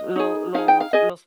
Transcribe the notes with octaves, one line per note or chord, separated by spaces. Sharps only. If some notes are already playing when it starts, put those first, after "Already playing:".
Already playing: D#5
D#4 G#4
D#4 G#4 F5
G5
F5
G#4 D#5